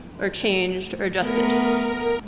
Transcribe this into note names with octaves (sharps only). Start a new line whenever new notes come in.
A3 B3 A#4